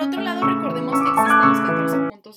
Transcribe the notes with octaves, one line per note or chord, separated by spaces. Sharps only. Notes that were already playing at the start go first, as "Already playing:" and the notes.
Already playing: C#4
A3
C#3 C#6 E6
E3
C#4 C#6 E6
D6
C#6 E6
A3 A5 C#6
G#6
D6 F#6
C#3 C#6 E6
E3
C#4